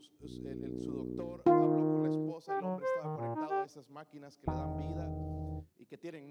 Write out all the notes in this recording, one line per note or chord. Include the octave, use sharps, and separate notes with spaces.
B1
D#3 F4
G4
F#3
C5
D#3
A#2
D#4
G4
E1 E2 D#3